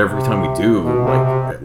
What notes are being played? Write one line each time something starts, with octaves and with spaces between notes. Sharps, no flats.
C3
B2
C3
C3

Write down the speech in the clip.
every time we do, like at